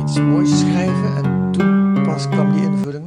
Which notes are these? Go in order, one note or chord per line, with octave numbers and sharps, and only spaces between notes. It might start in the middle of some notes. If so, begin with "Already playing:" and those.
Already playing: D2
D3
F#2
C#3
F#2
G3
C#3
G3